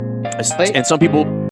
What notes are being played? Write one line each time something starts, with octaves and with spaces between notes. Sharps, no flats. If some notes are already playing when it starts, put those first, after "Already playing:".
Already playing: A#2 G#3 C4
D5 F5
D#5 G5
D5 F5
G#2 D#3 G#3 C4 D#4 G4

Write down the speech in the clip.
and some people